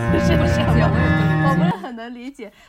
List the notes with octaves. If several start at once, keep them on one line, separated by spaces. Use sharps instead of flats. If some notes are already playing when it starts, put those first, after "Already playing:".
Already playing: A#2
F2 F3
D#2 D#3
F2 F3
D#2 D#3
F2 D#3 F3
F3